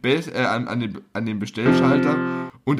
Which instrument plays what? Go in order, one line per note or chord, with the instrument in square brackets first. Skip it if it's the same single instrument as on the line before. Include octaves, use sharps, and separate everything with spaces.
[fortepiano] C3 F3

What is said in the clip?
Be äh, an, an, den, an den Bestellschalter und